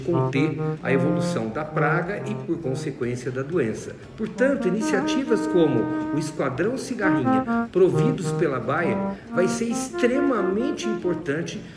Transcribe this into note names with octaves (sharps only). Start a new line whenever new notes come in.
C3
D#3
D#3
F3
D#3
C3
D#3
G3
A#3
D#4
C4
D#4
D#4
D#4
C4
A#3
D#3
D#3
G3
A#3
C4
F4
F4
F4
F4
F4
D#4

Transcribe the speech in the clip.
conter a evolução da praga e, por consequência, da doença. Portanto, iniciativas como o Esquadrão Cigarrinha, providos pela Bayer, vai ser extremamente importante